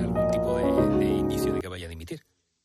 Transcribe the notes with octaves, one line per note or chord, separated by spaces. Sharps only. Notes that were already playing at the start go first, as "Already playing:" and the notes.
Already playing: B1 A#2 F3
D#5
D#5
B4
C#4
C#2 C#3 G#3 D#4
F#4
G#4
F#4